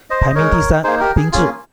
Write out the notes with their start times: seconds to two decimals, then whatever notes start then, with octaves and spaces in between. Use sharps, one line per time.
0.10 C5 D#5
0.30 D#5
0.35 G#3 D#4 A#4 C#5
0.84 A#3 D#4 G#4 C5
1.00 G4 A#4
1.17 G#4
1.32 A#3 C#4 F4 G#4